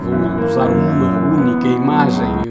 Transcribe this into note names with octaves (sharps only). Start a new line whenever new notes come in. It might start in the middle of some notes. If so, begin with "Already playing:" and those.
Already playing: F#2
E3
A#3
F#2
F#2
E3
B3
B2
F#3
C#2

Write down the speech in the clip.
vou usar uma única imagem,